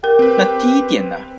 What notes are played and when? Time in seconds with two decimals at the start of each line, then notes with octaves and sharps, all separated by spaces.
0.04 G4 A#4
0.19 C4 B4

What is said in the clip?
那第一点呢？